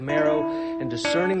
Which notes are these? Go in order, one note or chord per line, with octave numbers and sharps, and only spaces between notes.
E4
D4
E4
D4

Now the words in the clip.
marrow, and discerning